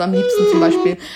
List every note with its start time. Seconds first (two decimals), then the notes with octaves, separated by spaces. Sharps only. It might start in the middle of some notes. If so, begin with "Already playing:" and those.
0.13 B4
0.33 G#4
0.53 E4
0.72 F#4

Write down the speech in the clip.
am liebsten zum Beispiel